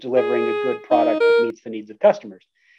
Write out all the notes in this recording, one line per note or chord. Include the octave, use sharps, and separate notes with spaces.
G#4
D#4
A#4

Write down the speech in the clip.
delivering a good product that meets the needs of customers.